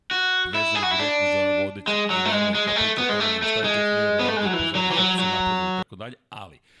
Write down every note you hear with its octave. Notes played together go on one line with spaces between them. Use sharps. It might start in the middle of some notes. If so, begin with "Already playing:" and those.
F#4
E4
G#4
F#4
E4
D4
G#3
F#3
A3
G#3
G#3
G#3
A3
B3
G#3
A3
A3
G#3
B3
A3
G#3
F#3
E3
F#3
E3
F#3
F#3